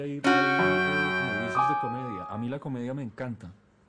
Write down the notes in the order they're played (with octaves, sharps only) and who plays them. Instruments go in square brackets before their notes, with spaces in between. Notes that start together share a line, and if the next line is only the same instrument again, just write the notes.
[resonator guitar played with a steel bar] C#4 F#4 [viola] G5
[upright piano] F#2
G#5 D6 D#6